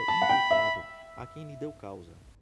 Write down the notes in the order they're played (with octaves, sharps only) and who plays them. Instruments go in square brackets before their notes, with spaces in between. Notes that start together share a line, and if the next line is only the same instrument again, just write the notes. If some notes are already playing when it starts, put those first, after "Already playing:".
Already playing: [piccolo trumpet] B5
[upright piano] A5
F#5
G5
E5